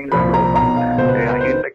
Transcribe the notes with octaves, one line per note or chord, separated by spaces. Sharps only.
C2 A#2 F3 B5
A#5
B1 B2 A#5
F5
C#2 B2 C5
B4
A#4
B4
D#3 C5